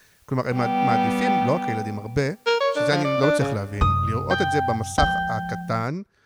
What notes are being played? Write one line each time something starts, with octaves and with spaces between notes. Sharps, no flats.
G3 B3 G4
A#4
C#5
D4
F3
D5
D4
C#3
F#2 C3 D#6
G5
F3 G#3 G5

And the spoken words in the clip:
כלומר, הם מעדיפים, לא רק הילדים, הרבה, שזה אני לא מצליח להבין, לראות את זה במסך הקטן,